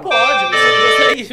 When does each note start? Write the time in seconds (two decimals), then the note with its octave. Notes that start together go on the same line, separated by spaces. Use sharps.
0.11 C5 G5 D6
0.52 A4 D5 D#5 D6 A6